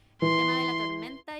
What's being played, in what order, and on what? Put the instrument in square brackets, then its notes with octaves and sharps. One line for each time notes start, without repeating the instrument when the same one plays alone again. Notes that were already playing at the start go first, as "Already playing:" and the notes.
[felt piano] E3 [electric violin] C6